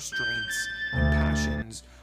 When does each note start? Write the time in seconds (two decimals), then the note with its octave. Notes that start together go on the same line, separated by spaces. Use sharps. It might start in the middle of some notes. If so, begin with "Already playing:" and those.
0.13 G6
0.50 A6
0.92 D2